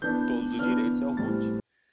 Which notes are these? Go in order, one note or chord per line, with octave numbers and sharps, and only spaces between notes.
E3 B3 D4 G6
E3 B3 D4 F6
A2 E3 G3 C4 A6